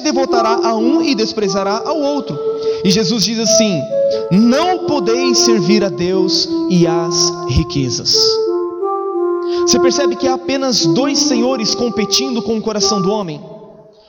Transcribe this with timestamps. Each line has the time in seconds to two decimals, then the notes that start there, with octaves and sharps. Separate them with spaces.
0.12 F4
0.26 F4
0.33 G4
0.55 F4
0.78 E4
1.44 G4
1.79 A4
3.46 E5
3.90 C#5
4.11 A4
4.79 F4
6.12 E4
6.45 E4
6.79 F4
8.13 A4
8.46 F4
8.80 G4
9.13 F4
10.80 E4
10.97 C#4
11.14 D4
11.31 F4
11.47 G4
12.80 G4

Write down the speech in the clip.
devotará a um e desprezará ao outro. E Jesus diz assim: não podeis servir a Deus e às riquezas. Você percebe que há apenas dois senhores competindo com o coração do homem: